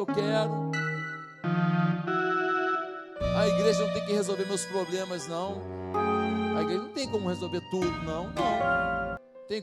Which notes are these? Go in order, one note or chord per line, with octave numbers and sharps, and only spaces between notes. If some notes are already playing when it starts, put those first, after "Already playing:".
D#3 C#4
E6 F#6 B6
D#3 F3
E4 F#4
A#2 F3 D5 D#5
B4 G#6
F#2
A3 G#4 G5
G2 B2 A#5
E1 A#1 D#2 D#4
G3 F4 C6
A1 F2 C#5 F5 F6